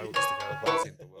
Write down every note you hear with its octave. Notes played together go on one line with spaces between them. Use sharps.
C#5 G#5
C#4
E4 B4 C#6